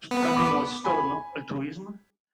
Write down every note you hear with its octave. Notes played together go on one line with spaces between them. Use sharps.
B3
B5 D6
G#5 B5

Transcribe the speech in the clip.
продвинулась в сторону альтруизма,